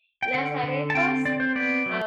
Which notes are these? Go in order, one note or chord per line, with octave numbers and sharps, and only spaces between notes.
G5
D3 F#5
D3
A5
C4 G5
C4 D5
C5
B3 D5
F#3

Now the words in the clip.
Las arepas, a